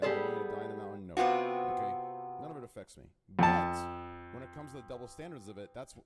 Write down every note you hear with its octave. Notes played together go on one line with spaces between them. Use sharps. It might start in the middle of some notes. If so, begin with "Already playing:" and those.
G3 B3 G#4 A4 D5
C3 B3 C4 F4 F#4
F2 A5